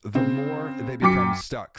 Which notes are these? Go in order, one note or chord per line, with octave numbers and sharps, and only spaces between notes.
C#3 C4
F#2 F#3 G5 D6 B6 C#7